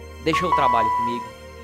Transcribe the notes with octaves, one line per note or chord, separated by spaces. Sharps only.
C#6
B5